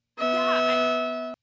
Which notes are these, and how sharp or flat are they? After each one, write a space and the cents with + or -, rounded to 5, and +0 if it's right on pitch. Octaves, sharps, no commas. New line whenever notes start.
B3 +0 E5 -25